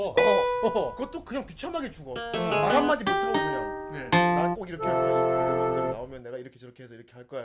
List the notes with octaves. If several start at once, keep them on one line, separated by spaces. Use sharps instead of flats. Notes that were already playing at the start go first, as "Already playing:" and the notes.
B4
A#3
A3
G#3
B3
G4
D#4
F3
C3 F3 A4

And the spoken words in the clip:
어 어. 그것도 그냥 비참하게 죽어. 어. 말 한마디 못 하고 그냥 네. 난 꼭 이렇게 할 거야. 이 벌레 놈들 나오면 내가 이렇게 저렇게 해서 이렇게 할 거야.